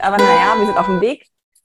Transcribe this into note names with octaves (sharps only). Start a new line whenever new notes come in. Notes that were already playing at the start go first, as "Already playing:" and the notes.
B4 G5